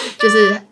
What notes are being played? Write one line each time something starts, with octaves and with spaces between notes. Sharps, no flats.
D5